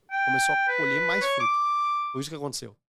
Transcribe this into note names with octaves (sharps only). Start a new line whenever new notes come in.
G5
B4
C#5
D6